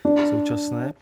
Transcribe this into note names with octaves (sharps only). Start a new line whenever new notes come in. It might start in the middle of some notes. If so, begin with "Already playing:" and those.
D4